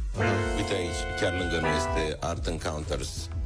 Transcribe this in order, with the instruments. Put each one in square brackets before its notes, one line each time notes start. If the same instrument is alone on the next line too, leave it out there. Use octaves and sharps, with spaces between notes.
[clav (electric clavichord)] A3 A#3 F4 [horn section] C5 F#5
[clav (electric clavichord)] B3 G4 G#5 [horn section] E5 B5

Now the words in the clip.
Aha. Uite aici, chiar lângă noi este Art Encounters.